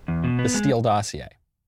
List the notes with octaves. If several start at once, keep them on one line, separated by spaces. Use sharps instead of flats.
E2
B2
B3
G#3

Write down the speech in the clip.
the Steele dossier.